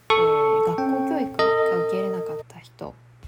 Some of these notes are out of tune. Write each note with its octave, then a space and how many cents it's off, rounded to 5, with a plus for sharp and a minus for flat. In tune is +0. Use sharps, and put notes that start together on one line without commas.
A4 +0 C#6 +0
C#4 -45 G5 +0
A4 +45 D#5 +0